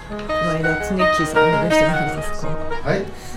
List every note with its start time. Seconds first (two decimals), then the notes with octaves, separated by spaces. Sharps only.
0.09 G#3
0.28 D#4 D#5
0.46 D#3
0.63 D#3 F#5
0.80 G#3
0.99 D#4 D#5
1.17 D#3
1.34 D#3 A#4
1.52 G#3
1.70 D#4
1.88 D#3
1.94 F#5
2.05 D#3
2.17 D#5
2.24 G#3
2.41 D#4 A#4
2.59 D#3
2.71 A#4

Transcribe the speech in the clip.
この間ツネッキーさんお願いしてもいいですか？はい、